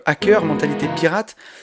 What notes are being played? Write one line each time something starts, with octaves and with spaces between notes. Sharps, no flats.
G#3 A#3 B3 D#4 F#4
E3 G#3
E3 G#3
C#3 E3